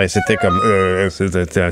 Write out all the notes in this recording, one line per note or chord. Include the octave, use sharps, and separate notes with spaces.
F#5
C#5
F5
D#6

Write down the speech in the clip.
Et c'était comme, euh,